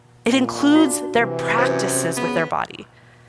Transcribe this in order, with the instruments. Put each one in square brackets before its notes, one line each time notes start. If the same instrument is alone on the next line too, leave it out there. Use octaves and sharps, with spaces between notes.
[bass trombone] A#2
[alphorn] D4 [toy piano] F#4
[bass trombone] C3 [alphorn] E3
[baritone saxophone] F#2 [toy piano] C5
[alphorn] C#3 [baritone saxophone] B3